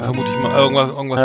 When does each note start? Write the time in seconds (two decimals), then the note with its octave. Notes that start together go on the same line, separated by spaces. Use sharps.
0.14 A2 F#3 A#3 D#4 B4 A#5
0.40 G#2 C#3 F#3